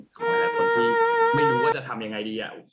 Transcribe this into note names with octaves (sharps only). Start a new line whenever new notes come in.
A#4
A#4